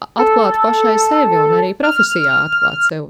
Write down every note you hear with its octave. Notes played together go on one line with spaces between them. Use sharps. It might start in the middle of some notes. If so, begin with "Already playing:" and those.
A4
F6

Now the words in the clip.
atklāt pašai sevi un arī profesijā atklāt sevi